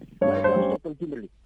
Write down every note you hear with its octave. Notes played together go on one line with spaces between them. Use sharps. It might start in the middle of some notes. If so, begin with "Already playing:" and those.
G2 C#5
C5
G3 C#4